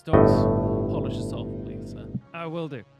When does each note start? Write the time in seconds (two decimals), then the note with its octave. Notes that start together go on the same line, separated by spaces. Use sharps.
0.13 G1 A2 A3 D#5